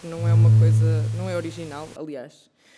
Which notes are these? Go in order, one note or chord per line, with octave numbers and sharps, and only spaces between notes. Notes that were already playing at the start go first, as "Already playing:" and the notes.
A2